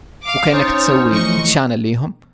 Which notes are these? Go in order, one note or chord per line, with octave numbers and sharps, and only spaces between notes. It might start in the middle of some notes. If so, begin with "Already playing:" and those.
F5 D6
C#4 D#4 C5 C#5 A6
E3 F3 A3 D#5 C#6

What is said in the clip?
وكأنك تسوي channel ليهم